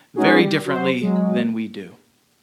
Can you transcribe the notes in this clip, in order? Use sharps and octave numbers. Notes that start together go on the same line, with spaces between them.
G#3 B3 C#4 D#4 F#4 G#4
G3
F#3 C5
F#3 G#3